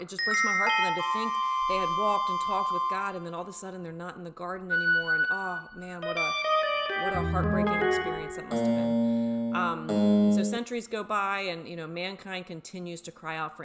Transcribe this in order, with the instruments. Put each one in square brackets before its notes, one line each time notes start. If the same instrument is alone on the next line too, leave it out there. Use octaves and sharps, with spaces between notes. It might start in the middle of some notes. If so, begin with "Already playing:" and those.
[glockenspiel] A#6
E6 C7
A5 G7
[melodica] C6 D6
[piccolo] F#6
[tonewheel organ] D#5
D6
D#5
D5
G4
E2
G#3
G#4
F#4
[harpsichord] A#2
G#2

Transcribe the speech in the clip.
It just breaks my heart for them to think they had walked and talked with God, and then all of a sudden they're not in the garden anymore. And oh man, what a what a heartbreaking experience that must have been. Um, and so centuries go by, and you know, mankind continues to cry out for